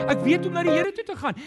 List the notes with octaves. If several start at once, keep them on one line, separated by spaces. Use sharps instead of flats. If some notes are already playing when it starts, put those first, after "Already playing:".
Already playing: C#3 C5 D#5
F3
C5 D#5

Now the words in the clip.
Ek weet om na die Here toe te gaan.